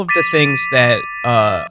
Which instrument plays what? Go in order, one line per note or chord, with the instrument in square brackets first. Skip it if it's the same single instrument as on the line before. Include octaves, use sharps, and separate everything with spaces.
[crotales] D6 A6 B6 D#7